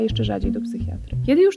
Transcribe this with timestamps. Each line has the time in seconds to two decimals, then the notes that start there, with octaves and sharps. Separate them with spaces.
0.10 A2
0.25 C#3
0.43 A#3
0.80 F2
0.96 A1
1.12 B2
1.24 D4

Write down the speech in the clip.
jeszcze rzadziej do psychiatry. Kiedy już